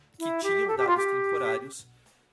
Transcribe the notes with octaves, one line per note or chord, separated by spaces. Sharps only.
E4
G4
A4
G4
F4
G4